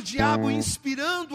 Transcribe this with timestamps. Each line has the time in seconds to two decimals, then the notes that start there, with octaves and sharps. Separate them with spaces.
0.19 A2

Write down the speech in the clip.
diabo inspirando